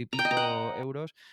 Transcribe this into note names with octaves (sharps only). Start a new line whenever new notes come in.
A#5
G5
D#5
A#5
F#5